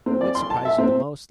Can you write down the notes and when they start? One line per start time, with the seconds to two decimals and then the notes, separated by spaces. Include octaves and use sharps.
0.06 C4
0.21 D5
0.35 C6
0.50 A5
0.65 E5
0.78 C4